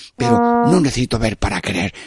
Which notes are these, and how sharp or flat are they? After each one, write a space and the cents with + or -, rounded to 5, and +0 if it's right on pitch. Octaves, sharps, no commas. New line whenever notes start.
A#3 +30